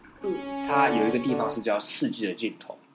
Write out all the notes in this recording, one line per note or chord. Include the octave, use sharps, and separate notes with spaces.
C#4
D3
D3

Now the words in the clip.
嗯，它有一个地方是叫世界的尽头。